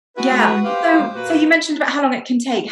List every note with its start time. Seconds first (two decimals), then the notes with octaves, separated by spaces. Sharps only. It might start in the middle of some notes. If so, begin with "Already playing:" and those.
0.16 E4 F#4 G#4 B4
0.65 G4 C5 F5
1.15 A#2 A#3 F#4 B4